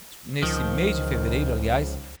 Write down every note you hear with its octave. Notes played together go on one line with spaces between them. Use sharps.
C#2 D#3 F3